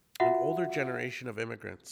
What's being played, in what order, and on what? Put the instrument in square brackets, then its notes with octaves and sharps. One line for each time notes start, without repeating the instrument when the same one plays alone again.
[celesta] F4 F#4 E5 F#5